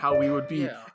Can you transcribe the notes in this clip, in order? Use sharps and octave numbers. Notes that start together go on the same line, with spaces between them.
D5